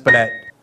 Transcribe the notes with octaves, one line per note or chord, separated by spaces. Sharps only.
A#6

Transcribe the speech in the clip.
but at